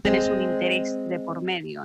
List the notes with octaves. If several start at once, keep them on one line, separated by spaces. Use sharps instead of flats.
G#3 C4